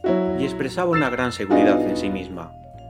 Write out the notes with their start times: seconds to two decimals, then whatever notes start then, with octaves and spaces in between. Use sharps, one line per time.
0.04 F#3 E4 F#4
0.93 E6 A6 C7 E7
1.50 B3 D4 D#4 F4 F#4 G#4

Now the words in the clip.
y expresaba una gran seguridad en sí misma.